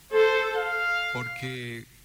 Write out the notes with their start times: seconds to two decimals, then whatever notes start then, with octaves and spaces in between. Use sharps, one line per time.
0.13 A4 C5
0.56 F5